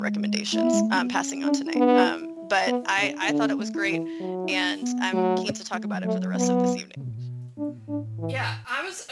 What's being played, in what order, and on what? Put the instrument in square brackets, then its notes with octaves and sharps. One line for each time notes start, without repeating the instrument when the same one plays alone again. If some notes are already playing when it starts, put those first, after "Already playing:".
Already playing: [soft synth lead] G#3
[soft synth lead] A3 [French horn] E4
[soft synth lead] B3
G#3
A3
C#4
B3
C#4
[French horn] D4
[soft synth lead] E4
[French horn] B3 [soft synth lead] D4
[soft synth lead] D4
E4
E4
E4
[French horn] B3
[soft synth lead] E4
[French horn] C#3 [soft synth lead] D4
[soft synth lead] D4
E4
[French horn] D3 [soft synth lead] D4
[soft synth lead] C#4
A3
E4
[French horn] E3
F#3
[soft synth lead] E4
D4
B3
[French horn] F#3 [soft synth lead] A3
[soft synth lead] A3
G#3
F#3
[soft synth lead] F#3 [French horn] A3
[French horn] B3
[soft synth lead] C#3
B2
A2
B2
[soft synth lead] A2 [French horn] D4
[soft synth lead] B2
A2
[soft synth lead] A2 [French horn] D4
[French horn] E3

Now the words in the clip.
recommendations. Um, passing on tonight, um, but I I thought it was great, and I'm keen to talk about it for the rest of this evening. Yeah, I was.